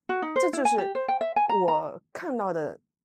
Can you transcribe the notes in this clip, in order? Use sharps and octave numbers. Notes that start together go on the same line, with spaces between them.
F#4
D#4
C5
E4
G#5
G4
C5
G5
E5
G#5
A#5
A#5